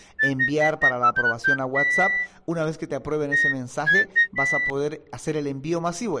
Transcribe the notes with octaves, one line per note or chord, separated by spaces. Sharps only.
A6
A#6
B6
A#6
E6
G6
F#6
G6
B6
A#6
G#6
A6
A#6
B6